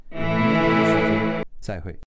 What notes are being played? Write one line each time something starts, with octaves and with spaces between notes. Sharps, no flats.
A2 E3 A3 E4